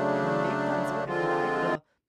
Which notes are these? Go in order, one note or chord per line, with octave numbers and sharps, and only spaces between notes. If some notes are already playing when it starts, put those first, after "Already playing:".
Already playing: C#3 F#3 A3 D4
D3 F3 G#3 C4 F4